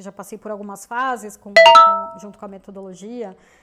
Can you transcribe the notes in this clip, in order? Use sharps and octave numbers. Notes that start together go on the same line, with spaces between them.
E5
A#5
E6